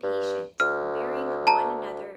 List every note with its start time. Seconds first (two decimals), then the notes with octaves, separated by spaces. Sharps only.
0.03 G2
0.60 D2 F6
1.47 A5 A#5